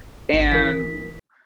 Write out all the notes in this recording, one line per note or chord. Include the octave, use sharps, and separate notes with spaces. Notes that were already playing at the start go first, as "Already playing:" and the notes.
G#1
E3 A#4 B6